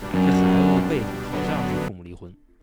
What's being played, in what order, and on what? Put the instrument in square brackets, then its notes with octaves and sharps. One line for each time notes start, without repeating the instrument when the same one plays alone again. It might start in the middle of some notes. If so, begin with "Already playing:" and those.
Already playing: [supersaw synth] B2 G3 D4
[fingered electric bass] F#2
[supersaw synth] F#2 D3 F#3 B3 D4